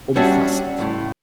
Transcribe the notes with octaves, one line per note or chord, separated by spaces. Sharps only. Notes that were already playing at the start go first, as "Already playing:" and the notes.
G3 C#4 D4 F#4 E5
C#2 A2